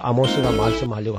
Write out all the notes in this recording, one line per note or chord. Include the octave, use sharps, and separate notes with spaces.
G#3 A#3 C4 D#4 F4 G7
A1 C#4 A4
E4 G#5